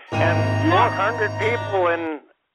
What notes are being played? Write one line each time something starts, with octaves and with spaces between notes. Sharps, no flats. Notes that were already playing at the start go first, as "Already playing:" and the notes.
G#1 G#2 A#3 E4 G5 A#5 D#7
D4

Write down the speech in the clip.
and No. 400 people in